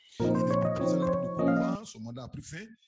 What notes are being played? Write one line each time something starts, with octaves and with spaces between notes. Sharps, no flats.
A#2 F3 C4 D#4 A#4
C5
C#5
D#5
F3 C4 D#4 C#5
C5
C#5
F3 A#3 C#4 D#5
F5
D#5